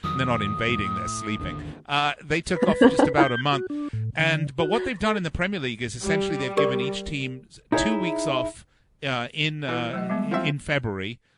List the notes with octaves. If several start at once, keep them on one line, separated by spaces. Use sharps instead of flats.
F2 D#3 F#3 D#6
E2 G#2
A2
G#1 D#2 D3
B4
G6
F#4
D4
A2
D3
F#4
A4
G3
G4 A#4 D5
D#4 E4 G#4 A#4 C#5 E5
E3
F#3 A3 D#5
G3 G#3 B3
F3 C4 E5